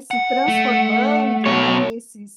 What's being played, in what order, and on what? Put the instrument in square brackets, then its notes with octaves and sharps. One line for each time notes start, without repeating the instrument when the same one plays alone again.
[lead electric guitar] F#5
[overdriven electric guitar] A3
[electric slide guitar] B2 C#5